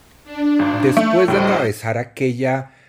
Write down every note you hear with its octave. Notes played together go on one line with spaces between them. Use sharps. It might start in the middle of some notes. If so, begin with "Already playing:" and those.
D4
G#1
A3
D2 A2 G3 C5 D#5